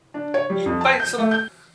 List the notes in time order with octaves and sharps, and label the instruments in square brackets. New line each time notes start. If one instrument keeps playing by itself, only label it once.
[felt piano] D4
C#5
G3
F2
A5
G6
A3
G6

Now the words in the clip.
いっぱいその